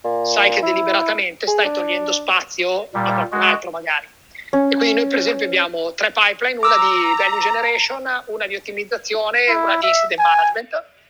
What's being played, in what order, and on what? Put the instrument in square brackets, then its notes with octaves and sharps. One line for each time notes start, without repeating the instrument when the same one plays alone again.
[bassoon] A#2
E4
G#4
D4
[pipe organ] A#2 G3
G#3 F#4
[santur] C#4
[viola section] A#5 [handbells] D6 E6
[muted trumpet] E4
E5
G#5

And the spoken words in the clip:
sai che deliberatamente stai togliendo spazio a qualcun altro magari. E quindi noi per esempio abbiamo tre pipeline, una di value generation, una di ottimizzazione e una di incident management